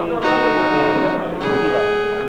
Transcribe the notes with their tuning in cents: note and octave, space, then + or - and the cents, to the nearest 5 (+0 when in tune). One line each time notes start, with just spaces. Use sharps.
D#4 -5 F#4 +0
G#4 +0 F#5 +35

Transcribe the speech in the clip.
c'est- c'est דירה.